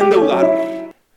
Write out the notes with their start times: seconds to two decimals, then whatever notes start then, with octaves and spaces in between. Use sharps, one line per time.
0.01 G4
0.11 A3
0.22 C#4
0.32 F#3
0.42 E4